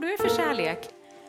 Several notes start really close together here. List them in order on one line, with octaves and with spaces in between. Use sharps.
A4 A#3 A#4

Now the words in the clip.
du är för kärlek?